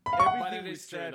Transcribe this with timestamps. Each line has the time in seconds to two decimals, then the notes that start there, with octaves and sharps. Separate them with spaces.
0.06 B5
0.13 F5
0.20 C#6
0.26 F#5